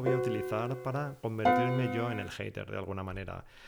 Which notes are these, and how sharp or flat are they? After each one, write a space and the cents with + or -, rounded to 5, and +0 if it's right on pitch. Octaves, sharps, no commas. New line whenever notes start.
F#4 +0 C5 -40
B3 +40 F4 +30 F5 +45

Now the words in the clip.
voy a utilizar para convertirme yo en el hater de alguna manera.